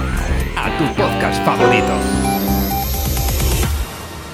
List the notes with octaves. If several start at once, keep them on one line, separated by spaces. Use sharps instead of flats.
D#1
A2 G4
G2 A#2 G4
C4 F#4 B4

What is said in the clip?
a tu podcast favorito.